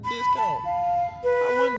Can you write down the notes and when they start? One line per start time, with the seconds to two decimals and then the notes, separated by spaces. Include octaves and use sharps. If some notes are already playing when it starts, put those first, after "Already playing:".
0.05 B5
0.37 A5
0.65 F5
1.23 B4